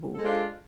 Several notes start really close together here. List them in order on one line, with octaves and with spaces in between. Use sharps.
A4 G#3 C5 F4 D4